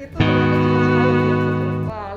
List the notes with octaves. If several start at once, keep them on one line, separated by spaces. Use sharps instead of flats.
G#2 D#3 B3 F#4